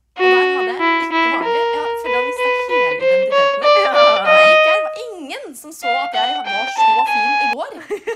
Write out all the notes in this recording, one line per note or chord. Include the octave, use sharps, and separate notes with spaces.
F#4
E4
E4
A#4
B4
B4
B4
C5
C#5
D5
D5
D#5
F5
F#5
G5
A5
G#5